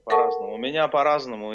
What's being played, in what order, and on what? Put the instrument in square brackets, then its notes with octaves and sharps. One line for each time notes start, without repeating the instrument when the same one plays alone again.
[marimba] A4 A#4 F#5 A5 C#6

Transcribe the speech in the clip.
по-разному. У меня по-разному,